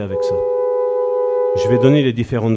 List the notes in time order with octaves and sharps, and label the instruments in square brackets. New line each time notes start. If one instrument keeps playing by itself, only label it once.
[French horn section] G4 G#4 B4